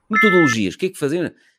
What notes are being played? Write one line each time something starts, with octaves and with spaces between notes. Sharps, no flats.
E6 A6 C7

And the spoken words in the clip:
Metodologias, o que é que fazemos?